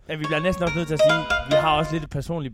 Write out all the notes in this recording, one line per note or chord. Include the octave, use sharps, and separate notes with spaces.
C#5
A#4
D#5
B4 F5
F5
F4 D#5